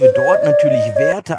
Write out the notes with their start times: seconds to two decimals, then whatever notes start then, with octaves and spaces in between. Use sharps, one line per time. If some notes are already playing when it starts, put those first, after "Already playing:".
0.01 C5
0.13 C#5
0.34 D#5
0.40 D5
0.68 D#5
0.96 C#5